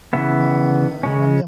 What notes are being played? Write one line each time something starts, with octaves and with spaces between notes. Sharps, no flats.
C#3 E3 B3 E5
C#3 G#3 C#4